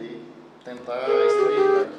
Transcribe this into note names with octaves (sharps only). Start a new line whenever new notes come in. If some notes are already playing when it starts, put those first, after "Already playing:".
G#4 A#4
G4
G4